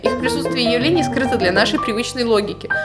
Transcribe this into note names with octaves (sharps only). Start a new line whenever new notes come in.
E2 C5
E3
A#4
E3
C5
E3
E2 E5
C#3
E2 G5
A#3
F2 G5
E3 F5
G#3 C5